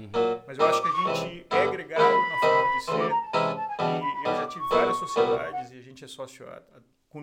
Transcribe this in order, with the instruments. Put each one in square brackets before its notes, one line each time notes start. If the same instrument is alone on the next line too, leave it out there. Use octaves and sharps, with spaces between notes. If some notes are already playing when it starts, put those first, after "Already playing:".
[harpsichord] A#2 F#3 A#3
[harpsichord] A#2 G3 C4 D#4 [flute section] D6
[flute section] D6
D6
C#6
[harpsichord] C#2 C3 E3
G2 D3 G3 B3 E4
[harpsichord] D#2 D#3 G#3 C#4 E4 [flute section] B5
[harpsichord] C3 D#3 G3 C4 D#4
[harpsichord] D2 C#3 E3 [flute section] C6
[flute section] D6
A#5
A5
[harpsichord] C3 E3 G#3 C#4 E4 [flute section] A#5
[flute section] A5
A5
G#5
[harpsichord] E2 B2 G3 [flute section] A5
[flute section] B5
B5
[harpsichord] B1 B2 G3 [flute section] B5
[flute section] D6
D6
C#6
[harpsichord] B1 A#2 F#3 B3 E4
C2 A#2 G3 B3
[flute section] F#5